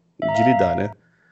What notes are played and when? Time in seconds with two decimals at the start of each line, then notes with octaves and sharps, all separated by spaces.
0.22 E5
0.29 A#5
0.35 F5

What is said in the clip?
de lidar, né?